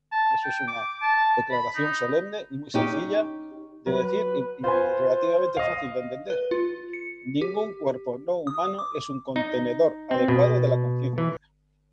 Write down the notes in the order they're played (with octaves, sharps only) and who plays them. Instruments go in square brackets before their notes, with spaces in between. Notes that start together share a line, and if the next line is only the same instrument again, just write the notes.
[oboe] A5
G5
D6
A5
B5
D#4
[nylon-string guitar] C#4 D#4 G4
[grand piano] F#3 [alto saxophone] B4
[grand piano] F4 B4 G#5 [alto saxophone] C5
[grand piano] D#5 F5
[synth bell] B4
F4
C#7
G4
D#6
D6
[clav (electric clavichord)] D#4
C4
B2
E3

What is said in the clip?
Eso es una declaración solemne y muy sencilla de decir y, relativamente fácil de entender. Ningún cuerpo no humano es un contenedor adecuado de la conciencia humana.